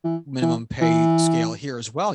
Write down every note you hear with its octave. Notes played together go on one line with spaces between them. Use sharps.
E3
E3
E3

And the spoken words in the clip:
minimum pay scale here as well.